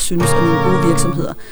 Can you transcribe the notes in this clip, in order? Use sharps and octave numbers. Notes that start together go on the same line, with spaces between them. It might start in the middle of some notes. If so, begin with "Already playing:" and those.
A2 C#3 F3 A#3 A#4 C#5 D6